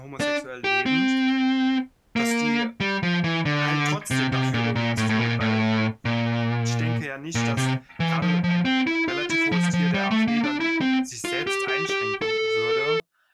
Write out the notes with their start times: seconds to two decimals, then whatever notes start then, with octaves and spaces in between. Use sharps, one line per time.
0.21 D4
0.64 G4
0.86 C4
2.16 A#3
2.80 G3
3.03 F3
3.24 E3
3.45 D3
4.11 C3
4.32 C3
4.54 A#2
4.75 A#2
4.97 A2
5.09 A2
5.19 A#2
5.40 A2
6.05 A#2
7.35 A#2
7.57 C3
8.00 E3
8.22 F3
8.44 F3
8.65 C4
8.87 E4
9.08 F4
9.30 E4
9.52 F3
9.74 F3
9.94 G3
10.11 A3
10.28 A#3
10.44 D4
10.60 E4
10.81 C4
11.25 F4
11.47 G4
11.68 G4
11.90 G4
12.22 A4